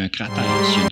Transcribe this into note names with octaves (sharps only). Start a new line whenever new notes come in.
G#2 G3 C6